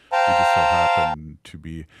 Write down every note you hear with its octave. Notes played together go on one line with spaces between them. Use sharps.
C5 F5 G5 A5 A#5